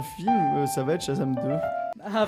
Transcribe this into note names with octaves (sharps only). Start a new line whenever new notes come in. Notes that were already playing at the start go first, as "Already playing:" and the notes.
Already playing: A5
G5
D5
E5
F5